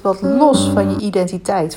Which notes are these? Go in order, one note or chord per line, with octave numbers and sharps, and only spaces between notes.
C#4
G2